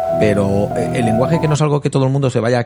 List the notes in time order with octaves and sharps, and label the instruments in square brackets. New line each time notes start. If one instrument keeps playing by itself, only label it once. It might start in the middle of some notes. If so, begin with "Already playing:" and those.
Already playing: [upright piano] E5 F#5
E2 B2
E2 B2 D#5 F5
E5 F#5
C#3 E3 A5 B5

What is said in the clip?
pero eh, el lenguaje que no es algo que todo el mundo se vaya a